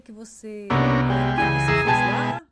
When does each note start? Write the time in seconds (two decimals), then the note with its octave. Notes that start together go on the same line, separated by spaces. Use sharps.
0.70 C2 A#3 B3 C#4 D4 E6
1.10 G#3 G4
1.38 C#2 E3 G#5
1.68 E2 G#4 A#5 E6
1.87 B2 G#3 G5 A5 G#6